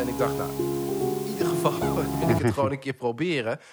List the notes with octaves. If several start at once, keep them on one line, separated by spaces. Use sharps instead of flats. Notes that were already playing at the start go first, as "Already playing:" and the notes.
Already playing: C#2 C#3
C#3
C#3 F4
G4
C#3 F#4
E3 F4
C#2
E3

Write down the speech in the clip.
en ik dacht, nou, in ieder geval wil ik het gewoon een keer proberen.